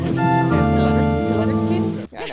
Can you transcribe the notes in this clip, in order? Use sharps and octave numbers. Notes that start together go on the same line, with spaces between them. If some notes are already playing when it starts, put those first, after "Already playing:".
Already playing: F2 C3 E3
F5 A5
E2 D3 A3 D5 F5
G#2 E3 A3